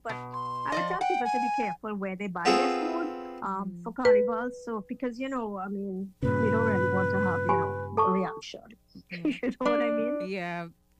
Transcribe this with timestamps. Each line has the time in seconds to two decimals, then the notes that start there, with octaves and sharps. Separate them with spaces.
0.09 B2
0.33 C6
0.72 F3 D5 D#5
1.01 F#5 G5
1.24 G#5
2.45 B3 C4 F4 G#4 A4
4.05 B4
6.23 G2 A#2 C#3 B4
7.49 G4 G#5 B5
7.97 A4 A5 C#6
9.65 D4